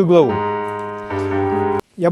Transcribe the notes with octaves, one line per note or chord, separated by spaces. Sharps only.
G3
G#2 G#3
G2 G3
G2 G3
G#2 G#3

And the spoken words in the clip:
главу. Я